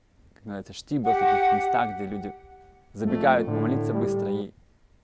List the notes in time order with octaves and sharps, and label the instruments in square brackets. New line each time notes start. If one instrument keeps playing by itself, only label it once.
[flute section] G4 F#5
[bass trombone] F2 [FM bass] A3
[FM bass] A2 [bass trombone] D3
[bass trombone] G3